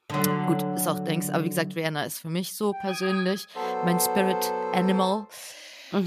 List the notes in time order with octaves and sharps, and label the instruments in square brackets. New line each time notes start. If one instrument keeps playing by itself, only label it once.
[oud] D3 F#3
[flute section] G5
[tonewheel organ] D#6 G#6
[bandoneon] F#3 B3 A4 C5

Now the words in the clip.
Gut, ist auch denkst, aber wie gesagt, Rihanna ist für mich so persönlich mein Spirit Animal. Mhm.